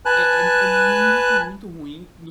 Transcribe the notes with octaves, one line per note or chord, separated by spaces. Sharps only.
B4 G#5 A5 F#6